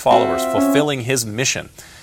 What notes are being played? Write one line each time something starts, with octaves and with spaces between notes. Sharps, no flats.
C4 F4 F#4 E5
C#4